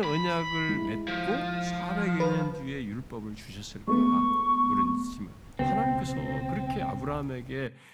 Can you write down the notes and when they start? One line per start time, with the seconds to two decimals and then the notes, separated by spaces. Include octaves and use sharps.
0.04 B5
0.69 G#3 E4
1.08 F3
2.20 B4
3.88 G#3 A3 B3 C#6
5.59 C#2 B2 C4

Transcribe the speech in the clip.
언약을 맺고 400여 년 뒤에 율법을 주셨을까? 지금 하나님께서 그렇게 아브라함에게